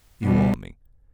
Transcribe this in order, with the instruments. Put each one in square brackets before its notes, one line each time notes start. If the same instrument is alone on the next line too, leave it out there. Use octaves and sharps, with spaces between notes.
[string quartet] B2 G3